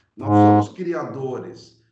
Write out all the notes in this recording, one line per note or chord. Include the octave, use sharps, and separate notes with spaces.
G#2